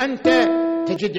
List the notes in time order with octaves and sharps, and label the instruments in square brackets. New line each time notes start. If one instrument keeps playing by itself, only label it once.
[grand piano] E4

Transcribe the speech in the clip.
أنت تجد